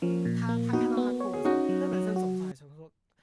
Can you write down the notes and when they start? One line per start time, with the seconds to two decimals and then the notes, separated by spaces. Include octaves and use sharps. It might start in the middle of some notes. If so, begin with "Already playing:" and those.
0.02 F3 A#3 C#4
0.25 A#2
0.49 A#3
0.73 B3 D#4 F#4
0.97 B3
1.21 C#5
1.33 G#4
1.45 C#4 D#4 F#4
1.69 F#3
1.93 F#3
2.16 F#4